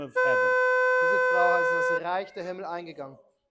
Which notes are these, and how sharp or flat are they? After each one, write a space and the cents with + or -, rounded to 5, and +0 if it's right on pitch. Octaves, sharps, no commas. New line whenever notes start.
B4 +45